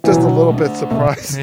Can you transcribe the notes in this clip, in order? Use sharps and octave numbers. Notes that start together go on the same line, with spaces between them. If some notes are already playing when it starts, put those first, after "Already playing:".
E3
B2 F#3
A3 D4
B2 A3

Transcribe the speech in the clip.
just a little bit surprised